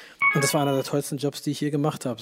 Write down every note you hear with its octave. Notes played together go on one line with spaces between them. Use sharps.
C#6
G#4
C#5
B5